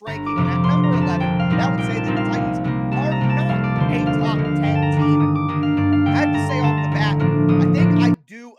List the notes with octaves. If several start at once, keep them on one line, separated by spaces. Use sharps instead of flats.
G1 A#5
D6
F2 C3 F3
D6
G1 C6
A#5
F2 C3 F3
A5
A#1 G5
F5
A#2 G3 C4 D#4
F5
A#1 G5
A5
A#2 G3 C4 D#4
F5
C2
C3 G3 A#3
C2 A5
A#5
C3 G3 A#3
A5
F1 F5
D5
D#2 D3 C5
D5
F1 F5
D#5 F5
D#2 D3
F5
G2 G5
A5
A#5
D#3 A#3 D4
D6
G2 D#6
D6
D#3 A#3 D4 D#6
F5
G2 D5
F5
D3 A3 G5
A5
G2 A#5
C6
D3 A3 A5
A#5
A1
A2 F3 A#3 D4
A1 D#6
A2 F3 A#3 D4